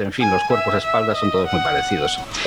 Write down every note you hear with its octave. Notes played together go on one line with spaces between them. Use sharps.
G#5
E5
E5
D#5
F#5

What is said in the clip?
en fin, los cuerpos, espaldas son todos muy parecidos.